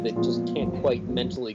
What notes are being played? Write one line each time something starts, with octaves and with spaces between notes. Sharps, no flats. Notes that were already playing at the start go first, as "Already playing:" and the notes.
Already playing: A#2 F3 G#3 B3 F4
A#2 F3 G#3 B3 F4
G#1 F#2 F3 G#3
G#1 F#2 F3 G#3